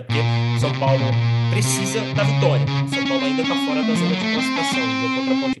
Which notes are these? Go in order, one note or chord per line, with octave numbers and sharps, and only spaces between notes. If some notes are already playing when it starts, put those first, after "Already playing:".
A#2
C3
C3
C3
A#2
A#2
C3
C#3
C#3
C#4
C#4
C4
C#4
C4
A3
F3
F#3
A3
C4
C#4
C4